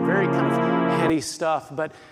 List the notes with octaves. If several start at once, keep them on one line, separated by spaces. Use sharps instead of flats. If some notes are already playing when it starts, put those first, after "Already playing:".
Already playing: C#3 F3 A#3
E4